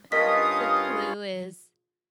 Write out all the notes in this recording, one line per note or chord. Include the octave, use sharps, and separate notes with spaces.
G2 C#4 F4 A#4 D#5 D#6 B6